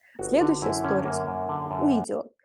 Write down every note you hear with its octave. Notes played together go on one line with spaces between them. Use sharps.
G1 F#4
D3 F#4
F#2 E4
D3 C#4
F#2 A#3
F#2
D3
F#2